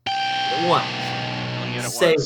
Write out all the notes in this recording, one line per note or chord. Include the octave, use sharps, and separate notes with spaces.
B1 G5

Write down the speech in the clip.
Get it once. You only get it Save once.